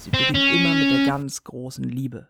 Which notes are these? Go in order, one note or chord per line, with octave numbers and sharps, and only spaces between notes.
C4
C#4